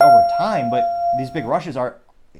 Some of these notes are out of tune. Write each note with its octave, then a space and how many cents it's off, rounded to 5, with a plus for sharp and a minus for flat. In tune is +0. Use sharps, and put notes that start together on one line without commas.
F5 -20